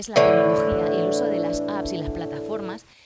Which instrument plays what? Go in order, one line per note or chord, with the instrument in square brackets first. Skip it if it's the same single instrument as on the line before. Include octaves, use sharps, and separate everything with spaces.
[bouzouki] A2 D3 E3